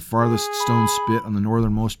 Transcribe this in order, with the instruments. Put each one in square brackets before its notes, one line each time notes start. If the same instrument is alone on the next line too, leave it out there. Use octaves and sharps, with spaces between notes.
[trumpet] G#4
[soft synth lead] B5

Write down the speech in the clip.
farthest stone spit on the northernmost